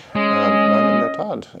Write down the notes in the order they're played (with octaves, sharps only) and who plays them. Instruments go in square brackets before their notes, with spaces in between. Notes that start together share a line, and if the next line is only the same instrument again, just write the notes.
[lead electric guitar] G#3 [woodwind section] C#4 D#5